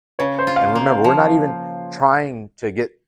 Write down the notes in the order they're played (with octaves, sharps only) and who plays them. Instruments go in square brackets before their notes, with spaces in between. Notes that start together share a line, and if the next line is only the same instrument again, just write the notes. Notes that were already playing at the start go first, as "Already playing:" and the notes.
[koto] C#3 [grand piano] C#5
[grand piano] C5
[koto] F4
[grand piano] F5
[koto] A#3
F3